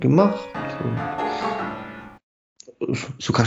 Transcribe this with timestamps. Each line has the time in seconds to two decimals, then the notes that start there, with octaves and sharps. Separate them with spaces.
0.17 C#4 A#4 B4
0.55 F2 C#3 D#4
0.96 G#1 F2 D3 F5
1.18 A3 D4 F4 F#4 G#4 A#4
1.40 C2 A3 G4 G#4 F5 C#6
1.58 C#2 A2 F3 G3 D4 E6